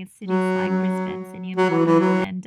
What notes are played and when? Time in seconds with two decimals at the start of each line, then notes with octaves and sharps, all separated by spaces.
0.25 F#3
0.68 F#3
1.56 F#3
1.70 E3
1.86 E3
2.00 F#3